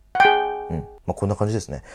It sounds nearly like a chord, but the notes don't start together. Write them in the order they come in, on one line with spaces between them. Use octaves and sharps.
F#5 G5 G#4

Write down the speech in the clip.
うん。まあ、こんな感じですね。